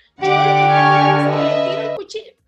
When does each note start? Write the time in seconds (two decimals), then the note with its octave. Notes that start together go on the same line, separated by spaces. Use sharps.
0.22 D3 G4 F#5 D6
0.70 G#5 C#6 F6
1.23 B4 D#5 E5